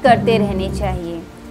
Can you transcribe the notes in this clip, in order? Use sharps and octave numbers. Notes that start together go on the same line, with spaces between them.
G#2 C#3 G#3 A#3
G3
C#2 F#2
C2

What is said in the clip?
करते रहने चाहिए